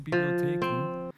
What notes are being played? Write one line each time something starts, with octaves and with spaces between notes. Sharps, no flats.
F3
C4